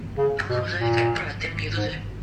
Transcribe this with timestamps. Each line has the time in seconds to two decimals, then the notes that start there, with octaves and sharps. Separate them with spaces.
0.18 C#3
0.49 B2
0.81 A#2
1.76 G#2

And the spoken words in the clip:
anu saya kayak perhatian gitu sih